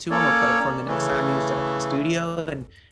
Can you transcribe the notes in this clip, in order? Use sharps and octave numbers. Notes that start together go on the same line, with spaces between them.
A#3 C#4 A4 C#5 D5
C#3 E3 A3